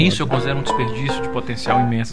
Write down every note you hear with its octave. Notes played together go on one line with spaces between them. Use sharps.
E3 F#4 A#4 F5
A3 B5
C4 A#4
G#3 B3 G5